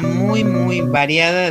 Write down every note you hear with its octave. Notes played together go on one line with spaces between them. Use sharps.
B2 D5
C#5
B2 C#5
D5
B2 C#5